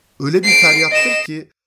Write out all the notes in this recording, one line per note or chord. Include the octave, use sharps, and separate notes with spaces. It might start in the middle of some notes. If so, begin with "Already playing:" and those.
C7 D7
D#5 E7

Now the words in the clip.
Öyle bir feryattır ki